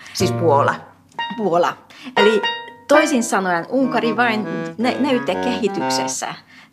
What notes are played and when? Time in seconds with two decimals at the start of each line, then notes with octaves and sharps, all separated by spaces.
0.20 A#2
1.19 A#5
2.17 A#4 B4 A#5
2.43 A#5
2.94 E4 D5 G5 B5
3.80 D#3
4.03 D#3
4.15 B2
4.43 E3
4.76 A2
5.10 C#3
5.30 F#2
5.66 G3
5.79 C3